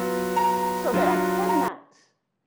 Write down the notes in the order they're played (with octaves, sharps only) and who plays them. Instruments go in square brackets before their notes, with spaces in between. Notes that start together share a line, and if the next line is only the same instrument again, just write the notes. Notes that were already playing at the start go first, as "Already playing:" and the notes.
Already playing: [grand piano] F#3 B3 F4
A#5
F#3 D4 F4
A#5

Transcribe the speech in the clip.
so that I could not